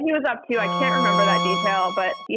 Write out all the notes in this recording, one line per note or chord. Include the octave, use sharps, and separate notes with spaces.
F3 C#6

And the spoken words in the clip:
he was up to. I can't remember that detail, but he